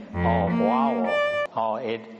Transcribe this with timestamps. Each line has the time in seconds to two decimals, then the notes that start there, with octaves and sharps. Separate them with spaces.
0.15 F2
0.50 A#3
1.07 D5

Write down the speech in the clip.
哦，划我，哦，诶，